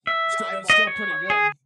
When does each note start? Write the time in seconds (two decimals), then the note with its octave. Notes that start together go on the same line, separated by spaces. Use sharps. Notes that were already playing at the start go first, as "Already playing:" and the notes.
0.07 E5
0.70 D#5
0.87 C#5
1.30 G#4